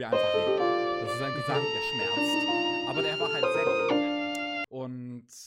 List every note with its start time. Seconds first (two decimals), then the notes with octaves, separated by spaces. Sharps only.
0.12 C5 D#5
0.34 A4
0.47 G4
0.59 F4 D5
1.07 D5
1.54 A4 A#5
2.01 A#4
2.16 D4
2.33 D#4
2.48 F4
2.95 G4 F6
3.20 A4
3.43 C5 D#6
3.54 A#4
3.67 C5
3.79 A#4
3.90 D4 F5